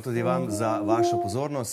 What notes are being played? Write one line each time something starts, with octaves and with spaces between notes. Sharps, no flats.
F3
D#4
F4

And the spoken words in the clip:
tudi vam za vašo pozornost.